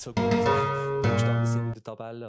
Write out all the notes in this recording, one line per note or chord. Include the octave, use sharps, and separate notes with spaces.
A#3
A#3
C#3
A#2